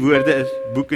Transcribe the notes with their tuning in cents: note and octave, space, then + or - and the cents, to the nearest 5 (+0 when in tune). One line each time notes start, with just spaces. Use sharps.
C5 +40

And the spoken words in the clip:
woorde is boek